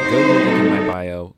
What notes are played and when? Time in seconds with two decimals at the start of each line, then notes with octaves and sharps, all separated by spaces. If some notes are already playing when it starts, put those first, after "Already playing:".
Already playing: C3 F#3 A3 D#4 C5
0.48 A4